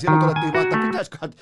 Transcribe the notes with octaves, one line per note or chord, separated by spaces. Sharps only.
D#3
G#5
F#4
A3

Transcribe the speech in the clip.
Silloin todettiin vaan, että pitäisikö,